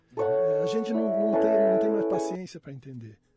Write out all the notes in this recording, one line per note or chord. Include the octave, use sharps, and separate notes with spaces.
A4 C#5 F#5
E4 D5
C#4 E4 A4 B4
G5
G#4 C#6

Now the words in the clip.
Uhum. É, a gente não, não, tem, não tem mais paciência para entender.